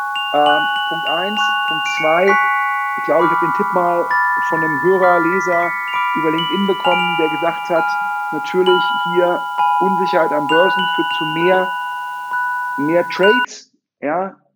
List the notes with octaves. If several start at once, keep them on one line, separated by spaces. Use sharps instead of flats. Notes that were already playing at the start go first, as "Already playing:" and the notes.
Already playing: G#5 C#6 F#6
F7
G#5 C#6 F#6 F#7
F#7
F7
G#5 C#6 F#6 F7
F7
D7
C#7
G#5 C#6 F#6 B6
B5 D6 F6
B5 D6 F6 A6
A6
B5 D6 F6 B6
B6
B6
C#7
F7
B5 D6 F6 D7
F#7
G#5 B5 F6 F7
D7
F7
G#5 B5 F6
G#5 B5 F6 F#7
G#5 B5 F6
B5 F#6 F7
F#7
F7
B5 F#6
B5 F#6
B5 F#6 F7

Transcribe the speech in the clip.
Äh, Punkt eins. Punkt zwei, ich glaube, ich habe den Tipp mal von einem Hörer, Leser über LinkedIn bekommen, der gesagt hat, natürlich hier Unsicherheit am Börsen führt zu mehr, mehr Trades, ja,